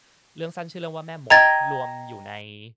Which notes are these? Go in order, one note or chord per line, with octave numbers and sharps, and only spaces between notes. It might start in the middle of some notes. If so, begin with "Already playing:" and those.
D#5 G5 A#5 G#6 A6